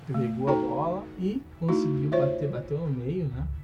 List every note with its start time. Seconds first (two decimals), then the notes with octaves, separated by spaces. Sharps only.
0.14 A3
0.47 D#4 F#4 A4 G5 A#5
1.69 A3 D#4 E4 F#4
2.12 F4 C5 C#5 E5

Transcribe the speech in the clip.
Pegou a bola e conseguiu bater, bateu no meio, né?